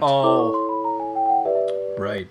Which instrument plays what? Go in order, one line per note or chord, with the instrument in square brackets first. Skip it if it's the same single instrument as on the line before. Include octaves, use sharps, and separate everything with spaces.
[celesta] E4 A4 C#5 D6
C#6
C6
B5
A#5
G#5
G5
G5
F#5
G4 B4 D5 E5
E5